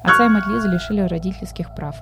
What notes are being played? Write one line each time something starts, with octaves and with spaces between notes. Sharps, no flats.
C#6 F6 F#6 G#6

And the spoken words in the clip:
Отца и мать Лизы лишили родительских прав.